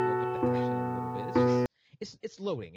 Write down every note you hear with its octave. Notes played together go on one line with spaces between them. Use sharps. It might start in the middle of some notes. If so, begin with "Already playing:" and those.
Already playing: B2 F#4 A4
B2
B2